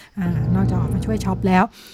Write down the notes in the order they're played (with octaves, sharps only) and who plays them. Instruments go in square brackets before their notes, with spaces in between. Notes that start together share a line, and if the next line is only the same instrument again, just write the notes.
[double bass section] F1 B1 A#2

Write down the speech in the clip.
อ่านอกจากออกมาช่วยช็อปแล้ว